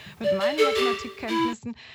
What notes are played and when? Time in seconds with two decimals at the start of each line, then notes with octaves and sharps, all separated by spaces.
0.24 D5
0.41 D5
0.58 A4
0.76 G4
1.28 E4